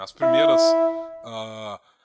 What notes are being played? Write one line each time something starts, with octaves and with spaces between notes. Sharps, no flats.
E4